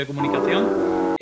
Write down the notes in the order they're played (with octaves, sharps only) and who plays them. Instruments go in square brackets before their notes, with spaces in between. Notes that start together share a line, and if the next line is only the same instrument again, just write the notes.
[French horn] G2 [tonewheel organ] D4 E4
[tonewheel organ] F#4 G#4
F4 G4
E4 F#4
[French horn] F#2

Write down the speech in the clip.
de comunicación,